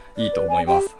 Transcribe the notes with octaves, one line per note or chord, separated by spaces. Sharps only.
D5
B4
G#5
G4 G5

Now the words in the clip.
いいと思います。